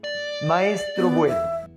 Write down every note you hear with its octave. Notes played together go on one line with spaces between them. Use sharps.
D5
B3
E5